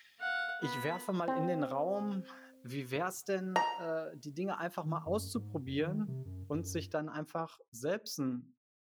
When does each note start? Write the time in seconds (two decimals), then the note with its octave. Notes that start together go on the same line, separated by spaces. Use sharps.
0.19 F5 F#5
0.61 B3 B5
1.28 C4
3.56 A#5
4.85 D#3
5.06 F#2
5.35 G#2
5.66 F2
5.79 D#3
6.08 C3
6.25 F#2
6.53 F#2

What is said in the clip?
Ich werfe mal in den Raum, wie wär's denn, äh, die Dinge einfach mal auszuprobieren und sich dann einfach selbst ein